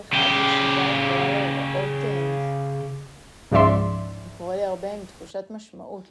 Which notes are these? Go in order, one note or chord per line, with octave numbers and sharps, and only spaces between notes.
C#3 G4
C#2 G#2 F3 D5 E5 C6